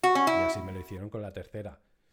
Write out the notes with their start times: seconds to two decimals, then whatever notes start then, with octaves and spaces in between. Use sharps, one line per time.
0.03 F#4
0.15 C#4
0.27 E4